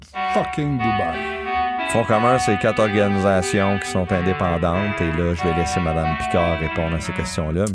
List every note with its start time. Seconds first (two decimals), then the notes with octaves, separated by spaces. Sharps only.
0.14 G3 F#4
0.79 B3 F#4
1.12 A3 G4
1.45 B3 F#4
1.77 C#4 E4
2.10 B3 F#4
2.77 G4
3.09 G4
3.41 B3 G4
4.08 D3 F#4
4.72 C#3 E4
5.38 G3 F#4
5.71 F#4
6.03 A3 F#4
6.36 E4
6.70 G3
7.02 F#3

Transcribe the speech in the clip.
fucking Dubaï? Fonds commun, c'est quatre organisations qui sont indépendantes. Et là, je vais laisser Mme Picard répondre à ces questions-là, M.